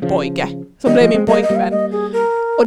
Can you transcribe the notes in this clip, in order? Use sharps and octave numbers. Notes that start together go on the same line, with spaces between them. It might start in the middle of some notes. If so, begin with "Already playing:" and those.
C#3 F3
D#3 G3 D#5
F3 G#3
G#3 C4
G3 A#3 D#5
D#5
G3 A#3
F5
D#5
G#4
A#4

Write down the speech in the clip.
pojke som blev min pojkvän. Och